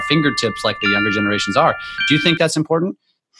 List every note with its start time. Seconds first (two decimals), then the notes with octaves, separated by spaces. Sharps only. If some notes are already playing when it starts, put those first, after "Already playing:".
Already playing: D6 A6 C7 F7
0.81 F6 A6 D7 F7
1.98 G6 D7 G7